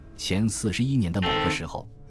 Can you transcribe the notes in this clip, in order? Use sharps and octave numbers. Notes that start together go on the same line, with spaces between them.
D#3 C4 A4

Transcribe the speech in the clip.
前四十一年的某个时候，